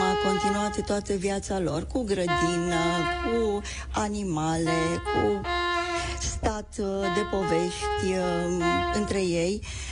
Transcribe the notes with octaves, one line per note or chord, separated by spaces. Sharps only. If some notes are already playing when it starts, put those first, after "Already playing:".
Already playing: G#4
F4
F4
F4
G#4
F4
F4
G#4
G#4
G#4
F4